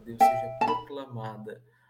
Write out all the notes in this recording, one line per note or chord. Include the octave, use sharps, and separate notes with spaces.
E5 G5
A5
B5